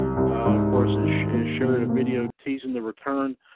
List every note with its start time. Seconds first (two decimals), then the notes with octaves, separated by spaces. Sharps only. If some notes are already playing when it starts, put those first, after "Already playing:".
Already playing: C2 F#3
0.17 C2
0.45 G#2
0.74 G#2
1.02 D#3
1.32 A#3
1.61 B2
1.89 A#3